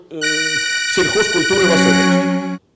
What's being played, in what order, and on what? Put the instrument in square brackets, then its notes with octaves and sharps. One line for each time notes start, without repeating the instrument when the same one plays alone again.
[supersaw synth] F#6 A#6 D7
[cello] F#3 C#4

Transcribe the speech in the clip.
э, сельхозкультуры в особенности.